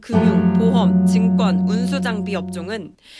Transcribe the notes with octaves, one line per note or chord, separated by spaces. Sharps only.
F#2 F3 F#3 A3 G4